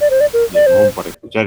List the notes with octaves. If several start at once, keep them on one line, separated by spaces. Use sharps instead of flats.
D5
C5
D5
A#4
D5
C5